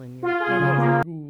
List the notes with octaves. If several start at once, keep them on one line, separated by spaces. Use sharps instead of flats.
F4
G#4
C#3
A#3